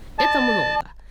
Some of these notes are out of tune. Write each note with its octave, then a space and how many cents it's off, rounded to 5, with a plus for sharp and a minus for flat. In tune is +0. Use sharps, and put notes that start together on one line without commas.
D5 +45 A5 -10